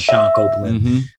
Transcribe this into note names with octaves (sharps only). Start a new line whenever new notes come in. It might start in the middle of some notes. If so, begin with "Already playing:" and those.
E5